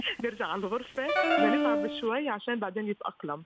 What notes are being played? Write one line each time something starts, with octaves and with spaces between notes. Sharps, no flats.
D5
F#5
E4
F5
D4